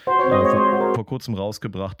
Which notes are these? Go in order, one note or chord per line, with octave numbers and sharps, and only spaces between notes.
F#4 C5
C4 C#5
D#5
G#3 C#5
G#3 C5
F#4
A#4